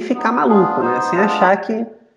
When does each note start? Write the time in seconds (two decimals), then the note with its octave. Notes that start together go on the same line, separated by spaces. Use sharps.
0.14 B3 D#4
0.48 B3 D4 F4 G#4
0.81 B3 D#4 C5
1.15 G#3 B3 D4 F4
1.42 B5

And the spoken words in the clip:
ficar maluco, né? Sem achar que,